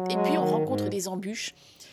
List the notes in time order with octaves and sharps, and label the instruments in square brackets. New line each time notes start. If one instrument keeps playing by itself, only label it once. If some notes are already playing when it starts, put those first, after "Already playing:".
Already playing: [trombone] F#3
[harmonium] G#3
D#3
G#2